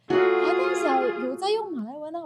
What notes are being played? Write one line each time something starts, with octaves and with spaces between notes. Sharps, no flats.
F#3 A3 F4 F#4 G#4